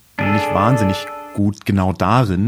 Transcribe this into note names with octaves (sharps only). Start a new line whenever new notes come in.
D4 G#4 A4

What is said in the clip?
nicht wahnsinnig gut genau darin.